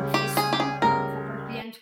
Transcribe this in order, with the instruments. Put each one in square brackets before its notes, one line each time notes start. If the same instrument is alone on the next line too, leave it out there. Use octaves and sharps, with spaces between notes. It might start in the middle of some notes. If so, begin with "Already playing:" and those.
Already playing: [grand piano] C#2 C#3 G3
[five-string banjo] G4
G#4
G4
G#4
[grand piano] C#2 C#3 G3 [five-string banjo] A#4